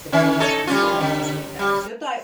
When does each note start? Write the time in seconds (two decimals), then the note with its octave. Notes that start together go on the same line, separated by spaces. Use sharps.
0.12 D#3 C#4
0.39 D#4 A4 C#5
0.67 G3 C#4 F4
1.00 D3
1.59 G3